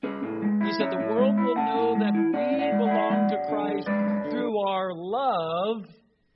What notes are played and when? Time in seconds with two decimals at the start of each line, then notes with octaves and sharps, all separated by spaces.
0.03 C#4 G#4 B4
0.23 A2
0.42 G#3
0.61 E4
0.80 C#4 C#5 E5
1.00 A2
1.18 G#3
1.38 E4
1.56 C#4 F#5 A5
1.76 A2
1.95 G#3
2.15 E4
2.33 C#4 D5 F#5
2.53 A2
2.59 D5 F#5
2.72 G#3
2.84 D5 F#5
2.91 E4
3.10 G#3 D5 F#5
3.29 F#2
3.48 D3
3.68 F#2
3.86 G#3 B4 D5
4.06 F#2
4.25 D3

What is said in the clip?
He said, The world will know that we belong to Christ through our love